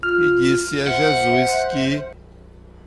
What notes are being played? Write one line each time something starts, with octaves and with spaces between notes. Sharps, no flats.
F4 F6
C5 E5 F#5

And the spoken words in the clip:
e disse a Jesus que